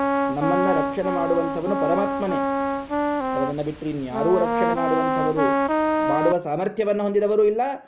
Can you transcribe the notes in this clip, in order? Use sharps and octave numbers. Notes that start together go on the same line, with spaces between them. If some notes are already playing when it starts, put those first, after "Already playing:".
Already playing: C#4
C#4
C#4
C#4
C#4
D4
C4
A3
A#3
C4
C#4
D#4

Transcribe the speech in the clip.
ನಮ್ಮನ್ನು ರಕ್ಷಣೆ ಮಾಡುವಂಥವನು ಪರಮಾತ್ಮನೇ. ಅವನನ್ನು ಬಿಟ್ಟರೆ ಇನ್ಯಾರೂ ರಕ್ಷಣೆ ಮಾಡುವಂಥವರು, ಮಾಡುವ ಸಾಮರ್ಥ್ಯವನ್ನು ಹೊಂದಿದವರು ಇಲ್ಲ,